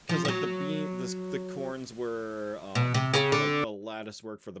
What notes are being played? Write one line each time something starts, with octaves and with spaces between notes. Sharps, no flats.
F3
F3
F#3
B2
C3
C#3
D3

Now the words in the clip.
because like the bean, the the corns were um like the lattice work for the